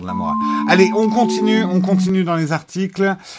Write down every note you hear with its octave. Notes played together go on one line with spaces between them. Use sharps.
A3 B5
A3 C6
D4 C6
A3 B5
A3 A5
A3
A3
F#4
C4
F#3
F#3
F#3